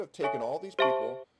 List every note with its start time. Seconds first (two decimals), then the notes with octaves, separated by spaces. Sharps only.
0.23 A4 C#5 E5 G#5 C#6
0.79 G4 C5 E5 A5 C#6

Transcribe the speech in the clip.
have taken all these people